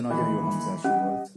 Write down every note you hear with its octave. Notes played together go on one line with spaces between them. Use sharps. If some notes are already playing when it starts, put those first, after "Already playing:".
D#3 E3 G#3 A#3 B5
C#4 G4 D#5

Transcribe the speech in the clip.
nagyon jó hangzású volt.